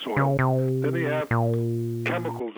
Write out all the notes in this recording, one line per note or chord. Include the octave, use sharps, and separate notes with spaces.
C#3
C3
A#2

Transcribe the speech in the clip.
soil. Then they have chemicals